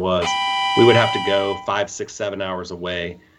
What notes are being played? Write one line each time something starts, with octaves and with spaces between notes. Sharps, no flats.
G5 B5